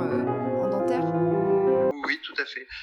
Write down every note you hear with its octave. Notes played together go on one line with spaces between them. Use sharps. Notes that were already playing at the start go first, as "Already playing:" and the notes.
Already playing: B2 C#4 E4
B2
G#4
C4
G#4
F4
E3
F4
G3
G3
C4